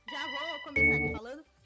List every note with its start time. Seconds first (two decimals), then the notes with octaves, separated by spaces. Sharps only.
0.08 B5
0.76 D#2 D3 C#7